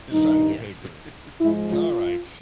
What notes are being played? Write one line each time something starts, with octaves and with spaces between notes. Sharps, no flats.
G2 D#3 G3 D#4
G#2 F3 G#3 E4
F4